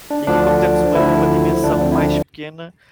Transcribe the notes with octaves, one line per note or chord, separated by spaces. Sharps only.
D4
D2 D3 F3 D4
D2 D3 F3 E4
D2 D3 F3 D4
C4
E4
D4